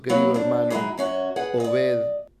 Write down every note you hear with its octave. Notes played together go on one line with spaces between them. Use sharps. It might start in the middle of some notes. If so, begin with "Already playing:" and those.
F#3 A#3 E4
C4 D4
F#3 G#3 A3 D#4 E4 G#4
F#2 C#4 F#4
G#4 B4 F#5
D5 D#5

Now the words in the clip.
querido hermano, Obed